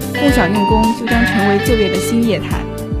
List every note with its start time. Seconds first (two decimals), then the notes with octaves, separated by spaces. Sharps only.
0.15 B4 F#5
0.55 A#5
1.07 F#3
1.32 G3
1.59 A4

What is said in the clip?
共享用工就将成为就业的新业态。